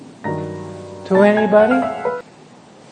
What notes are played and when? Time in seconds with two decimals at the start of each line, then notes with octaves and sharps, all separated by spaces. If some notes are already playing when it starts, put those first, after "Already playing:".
0.24 G2 D#3 F#3 A#5 A#6
1.14 B2 G#3 A5 A6
1.37 G#5 G#6
1.60 F#5 F#6
1.71 F5 F6
1.82 E5 E6
2.05 B4 B5